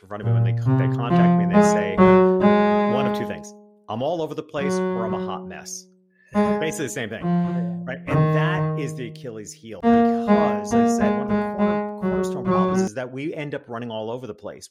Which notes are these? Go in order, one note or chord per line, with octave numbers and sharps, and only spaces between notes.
A#2
C3
F3
G#3
F#3
G#3
F#3
G#3
F3
D#3
A#3
G#3
A#3
G#3
G#3
G#3
F#3
F#3